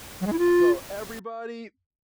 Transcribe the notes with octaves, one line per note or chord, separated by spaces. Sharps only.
F#3
G#3
E4
F4